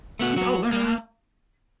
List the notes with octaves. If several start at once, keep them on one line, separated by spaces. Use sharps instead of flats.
A3 B3 F#4
F#3 F#4
A#3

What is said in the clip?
你打我干啥？